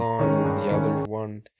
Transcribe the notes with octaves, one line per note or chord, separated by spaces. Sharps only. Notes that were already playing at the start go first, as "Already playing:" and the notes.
Already playing: A#5
D#3 G#3 C#4
G2
D#3 G#3 C#4